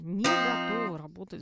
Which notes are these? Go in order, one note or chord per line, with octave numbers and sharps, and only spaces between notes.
F3 C4 D#4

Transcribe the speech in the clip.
не готовы работать